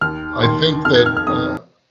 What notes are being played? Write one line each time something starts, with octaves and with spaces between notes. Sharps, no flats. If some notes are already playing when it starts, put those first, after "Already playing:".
D#2 D#3 F6
D#2 D#3 C6
F2 D#3 F6
G#6
F6
F6
F2 D#3 D#6